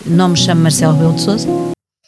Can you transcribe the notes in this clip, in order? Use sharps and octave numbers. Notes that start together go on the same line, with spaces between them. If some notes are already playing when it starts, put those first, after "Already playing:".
C#4
B2 F#3
C3 B3 C#4
E3
C#4 D#4 F4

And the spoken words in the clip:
Não me chamo Marcelo Rebelo de Souza.